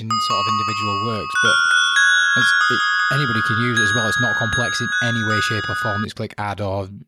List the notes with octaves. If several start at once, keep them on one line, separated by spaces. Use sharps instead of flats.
D#6
C#6
C#6
D#6
F#6
F6
F#6
G#6
F6
D#6
D#6
D#6
G#6
G#6
F#6
D#6